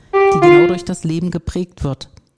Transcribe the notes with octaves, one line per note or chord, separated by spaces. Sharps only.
G4
F4